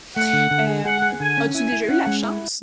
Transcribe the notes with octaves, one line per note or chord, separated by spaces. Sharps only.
A3 F#5
D3
D3
G#4
G#4 F#5
G#4
D3 G#5
C#4
E4 G#5
E4
C#4 F#5
G#3
E4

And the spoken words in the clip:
As-tu déjà eu la chance